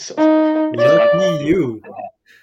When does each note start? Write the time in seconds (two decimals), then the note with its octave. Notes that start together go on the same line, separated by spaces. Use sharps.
0.18 D#4
0.79 D5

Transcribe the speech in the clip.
So I just Lucky you.